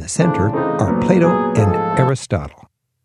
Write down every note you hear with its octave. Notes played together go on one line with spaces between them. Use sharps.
C#3 E3 A3 C4 D4
C#3 E3 A3 C4 D#4
A#2 F#3 B3
A#2 F#3 B3 G#4
G#2 F3 A3 A4
F3 A3